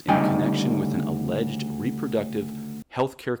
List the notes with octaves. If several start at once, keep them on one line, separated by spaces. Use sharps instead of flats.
D2 C#3 G3 D#4 G5 G#5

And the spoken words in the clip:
in connection with an alleged reproductive healthcare